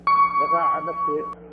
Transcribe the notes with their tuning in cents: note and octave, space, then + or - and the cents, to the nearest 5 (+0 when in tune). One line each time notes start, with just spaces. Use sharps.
C#6 +20